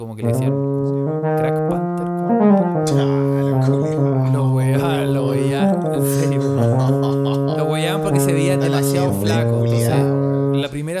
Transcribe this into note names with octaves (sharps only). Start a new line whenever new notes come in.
A#2
C3
C#3
D#3
D#3
F3
A#3
G#3
G3
F3
D#3
C#3
C3
C#3
D#3
C#3
C3
C#3
G3
F3
D#3
C#3
A#2
C3
C#3
D#3
C#3
G2
G#2
A#2
D#3
C#3